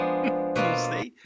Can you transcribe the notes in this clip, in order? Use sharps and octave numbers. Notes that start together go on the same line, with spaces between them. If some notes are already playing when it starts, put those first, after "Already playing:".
Already playing: F3 G#3 B3 D4
B2 A#3 F4 B4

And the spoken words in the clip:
Não sei.